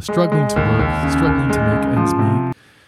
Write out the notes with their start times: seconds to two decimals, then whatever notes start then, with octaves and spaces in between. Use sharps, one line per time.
0.08 G#3
0.32 G#3
0.56 D#2
0.79 D#2
1.03 C#3
1.26 D#2
1.49 G#3
1.72 C#3
1.96 F3
2.19 C3